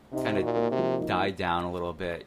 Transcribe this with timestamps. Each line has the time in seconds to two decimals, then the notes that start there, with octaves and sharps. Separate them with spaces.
0.12 C3 D#4
0.34 F#4
0.42 A#2
0.57 A#3
0.71 C3
0.78 F3
1.00 D#4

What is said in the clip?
kind of died down a little bit.